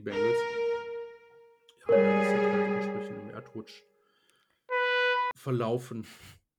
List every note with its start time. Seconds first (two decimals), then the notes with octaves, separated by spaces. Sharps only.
0.11 A#4
1.89 G3 G#4 A#4 C#5
4.71 B4